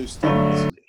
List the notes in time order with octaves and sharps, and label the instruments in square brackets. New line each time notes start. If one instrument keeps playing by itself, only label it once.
[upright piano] G2 D3 F#3 A3